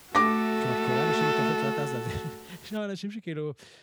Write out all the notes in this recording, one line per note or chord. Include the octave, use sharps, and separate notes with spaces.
A3 F#4 A4 D6 A#6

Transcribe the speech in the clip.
זאת אומרת קורא אנשים בתוך רצועת עזה אז יש שם אנשים שכאילו